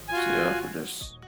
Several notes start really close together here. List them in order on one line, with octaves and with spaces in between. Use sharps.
G#5 F4 F#4